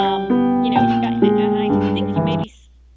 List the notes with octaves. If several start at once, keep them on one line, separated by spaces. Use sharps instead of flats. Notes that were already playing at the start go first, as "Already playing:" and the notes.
Already playing: G3 G5
B3
A#2 G5
G#3
G2
E3